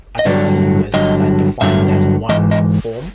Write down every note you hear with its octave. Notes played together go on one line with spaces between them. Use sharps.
D#5
G2 D3 F#3 D5
G2 D3 F#3 D#5
G2 D3 F#3 E5
G#2 E3 D#5
D#5